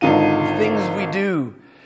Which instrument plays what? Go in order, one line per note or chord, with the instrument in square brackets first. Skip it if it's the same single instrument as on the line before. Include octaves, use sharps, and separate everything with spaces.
[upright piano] G#1 D3 D#4 F4 D#7